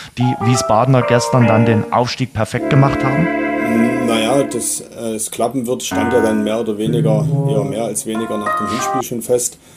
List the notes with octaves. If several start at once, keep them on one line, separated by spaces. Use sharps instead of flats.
F5 G#5
G4
E5
A#4 C5 D5
A#3 D4 G#5
D2 E4 C5 F5
F#2
C3 D#3
C#3
F4
D#5
G4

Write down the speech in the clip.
die Wiesbadener gestern dann den Aufstieg perfekt gemacht haben? Naja, dass es klappen wird, stand ja dann mehr oder weniger, eher mehr als weniger nach dem Hinspiel schon fest.